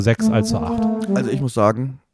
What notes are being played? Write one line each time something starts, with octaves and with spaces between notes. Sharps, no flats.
A3
A#3
A#3
A3
G3